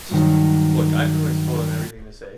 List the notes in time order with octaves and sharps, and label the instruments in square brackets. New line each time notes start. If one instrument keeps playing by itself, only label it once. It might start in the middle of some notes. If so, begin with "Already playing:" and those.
[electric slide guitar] G2 D#3 F#3